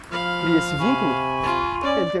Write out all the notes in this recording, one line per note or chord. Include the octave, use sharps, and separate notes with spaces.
F3 F5 B5 F6
C3 G#5 B5 C#6
F4
C#4 D5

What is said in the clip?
cria esse vínculo, ele tem